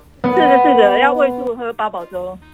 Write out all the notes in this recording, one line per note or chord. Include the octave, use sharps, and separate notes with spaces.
B3